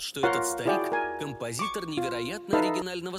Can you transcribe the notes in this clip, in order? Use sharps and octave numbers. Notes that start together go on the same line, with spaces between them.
F4 A#4 C#5 F5 F#5 C6
E4 F#4 G#4 D5 G5
A#4 G#5
C#6 D6
F4
D#4 A4 B4 E5 F5